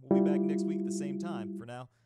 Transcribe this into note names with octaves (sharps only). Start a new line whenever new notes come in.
G3 E4 F4